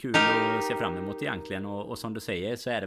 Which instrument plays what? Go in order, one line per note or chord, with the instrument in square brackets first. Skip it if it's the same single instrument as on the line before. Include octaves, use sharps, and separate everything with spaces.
[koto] D#4 G4 A#4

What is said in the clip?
kul att se fram emot egentligen. Och, och, som du säger så är det